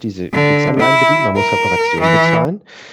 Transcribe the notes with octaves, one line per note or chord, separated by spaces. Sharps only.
D3
E4
A#4
E3